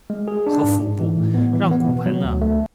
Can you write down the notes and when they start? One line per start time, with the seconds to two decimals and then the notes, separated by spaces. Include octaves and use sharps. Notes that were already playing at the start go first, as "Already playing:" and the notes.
0.10 G#3
0.28 G#4
0.47 D4
0.63 G#2
0.82 G#2
1.00 E3
1.17 A2
1.34 B3
1.53 E3
1.71 B3
1.88 B2
2.06 F#3
2.24 D2
2.42 A3